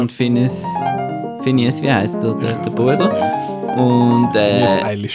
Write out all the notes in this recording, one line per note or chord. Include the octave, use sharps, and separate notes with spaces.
C3
G3
F2
F2 A#5
G#5
C3 F5
G5
G3 F5
D#3 F5
A#3
C#4
G#2
D#3
A#3
F3
G#3
C#4
C#3
F3
G#3
G3 F5
C#5
A#3
D#5
D#4 G5
C#3 G#5
G3
A#3
G5
C#3 G#5
A#5
G3
G#5
C#4 A#5
F2 G#5
C#3
G3
G#5
G3 A#5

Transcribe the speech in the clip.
und Phineas, Phineas, wie heißt der, der, der weiss es Bruder? Und äh,